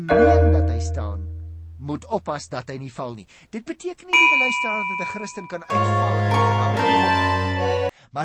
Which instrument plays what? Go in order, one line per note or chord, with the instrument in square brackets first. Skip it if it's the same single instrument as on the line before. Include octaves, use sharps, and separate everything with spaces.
[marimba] E2 D#4 A#4 D5 F5 F#6
[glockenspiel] B5 D7 D#7
[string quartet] G#2 F4 G#6 [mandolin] C#5
[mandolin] A#4 C#6
[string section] F#2 A5 [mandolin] A#4 C5 [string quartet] D5 D#5 B5
[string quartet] F#4 B4 [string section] C#5